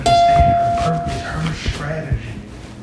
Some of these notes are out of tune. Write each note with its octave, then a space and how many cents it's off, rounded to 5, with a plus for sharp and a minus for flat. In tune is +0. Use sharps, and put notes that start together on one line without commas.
F5 -20